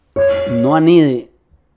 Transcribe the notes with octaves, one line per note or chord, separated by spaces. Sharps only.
C#5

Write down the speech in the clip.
no anide